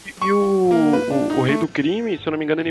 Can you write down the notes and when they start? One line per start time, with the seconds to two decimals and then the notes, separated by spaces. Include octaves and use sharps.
0.22 C#6
0.71 A#3
0.93 B4
1.11 D4
1.30 D#4
1.48 A3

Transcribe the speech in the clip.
e, e- e o, o, o Rei do Crime, se eu não me engano, ele